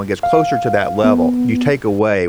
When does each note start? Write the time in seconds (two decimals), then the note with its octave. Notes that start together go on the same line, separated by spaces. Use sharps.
0.23 F5
1.04 B3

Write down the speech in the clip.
and gets closer to that level, you take away